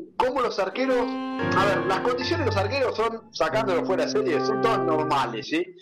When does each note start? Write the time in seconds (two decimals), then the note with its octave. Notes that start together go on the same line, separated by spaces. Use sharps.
0.74 C4 G#4
1.39 A1 D#2 D3 F3 A#4 C#5
2.21 G1 A5
3.49 C3
4.32 G4